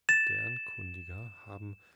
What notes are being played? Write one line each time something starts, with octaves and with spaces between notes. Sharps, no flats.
A6 E7